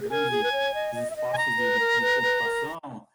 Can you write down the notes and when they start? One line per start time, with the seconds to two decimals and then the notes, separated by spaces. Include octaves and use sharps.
0.01 G#4
0.10 A#4 G#5
0.31 G#4
0.43 B4
0.52 C#5
0.74 D#5
0.95 D#5
1.10 E5
1.16 D#5
1.33 G#5
1.38 A#5
1.58 B4
1.79 A#4
2.01 B4
2.23 B4
2.43 A#4